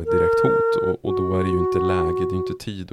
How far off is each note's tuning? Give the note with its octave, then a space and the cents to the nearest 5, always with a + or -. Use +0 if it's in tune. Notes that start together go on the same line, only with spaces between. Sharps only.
A#4 -30
F#4 +0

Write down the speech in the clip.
ett direkt hot och, och då är det ju inte läge, det är inte tid